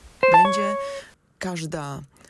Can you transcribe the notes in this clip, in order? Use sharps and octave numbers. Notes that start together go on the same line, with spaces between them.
C5
A5
C#5